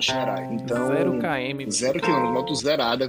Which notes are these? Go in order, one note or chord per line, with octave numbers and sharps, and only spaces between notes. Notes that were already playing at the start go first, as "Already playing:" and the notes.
C3
D4
F3 A4 A#4 C5